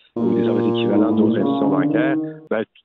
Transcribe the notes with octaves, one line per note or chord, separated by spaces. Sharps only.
A#2
G#2
A2
A#2
C#3
D3
D#3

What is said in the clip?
ou des services équivalents d'autres institutions bancaires, ben,